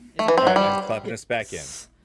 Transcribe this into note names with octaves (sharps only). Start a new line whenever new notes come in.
A3
E3
C4
F#3
G3